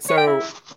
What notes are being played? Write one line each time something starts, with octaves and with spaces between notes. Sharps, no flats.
C#5
G5
E4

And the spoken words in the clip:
So,